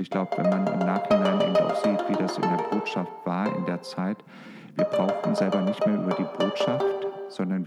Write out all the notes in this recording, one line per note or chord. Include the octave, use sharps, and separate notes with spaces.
F5
F5
D#5
F5
F5
F5
F5
D#5
D5
D5
D#5
F5
D#5
F4
D#4
F4
A4
A#4
A4
C5
D#5
D5
F5
D#5
D#5
D5
D5
D#5
D5
D5
D5
G4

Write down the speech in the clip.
ich glaube, wenn man im Nachhinein eben auch sieht, wie das in der Botschaft war in der Zeit, wir brauchten selber nicht mehr über die Botschaft, sondern